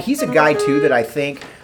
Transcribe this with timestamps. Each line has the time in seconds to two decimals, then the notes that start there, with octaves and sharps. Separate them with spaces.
0.18 D#5
0.27 B3
0.35 C#5
0.44 D#5
0.53 G#4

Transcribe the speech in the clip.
he's a guy, too, that I think.